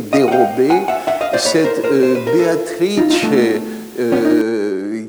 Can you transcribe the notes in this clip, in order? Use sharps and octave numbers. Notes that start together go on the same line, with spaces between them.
D#5 F5
F#5
F5 G5
F#5 G#5
E5 F#5
E5 F#5
D#5 F5
C5 D5
B4 C#5
A#4 C5
A#4 C5
C5
B4
A#4
A4 B4
D#4 F4
D#4 F4
A3 B3
B3 C#4
D#4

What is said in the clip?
dérobée, cette euh, Béatrice euh,